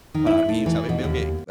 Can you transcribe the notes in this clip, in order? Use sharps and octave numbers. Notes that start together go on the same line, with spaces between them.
D#3
E4
A3
E3
B2
D#2